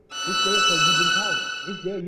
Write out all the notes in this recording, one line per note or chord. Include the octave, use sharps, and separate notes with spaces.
E6 F#6